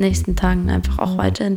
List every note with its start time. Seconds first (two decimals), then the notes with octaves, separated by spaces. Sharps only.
0.10 E2
0.30 G1
0.43 G#1
0.64 E2
0.83 C2
1.05 F#3
1.22 F#2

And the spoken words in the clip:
nächsten Tagen einfach auch weiterhin